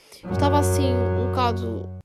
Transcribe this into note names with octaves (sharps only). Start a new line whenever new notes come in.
F#2 F#3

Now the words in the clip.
estava assim um bocado